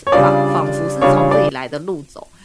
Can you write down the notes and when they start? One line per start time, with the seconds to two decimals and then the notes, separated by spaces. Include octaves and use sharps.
0.07 C#5
0.12 C#3 G3 D4 F4 D5
1.01 C#3 G3 D4 F4 C#5
1.16 C#5
1.31 D5